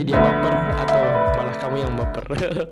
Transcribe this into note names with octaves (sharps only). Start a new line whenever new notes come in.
D2 D3 B3 E5
E5
D5
B4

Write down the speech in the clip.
dia baper atau malah kamu yang baper.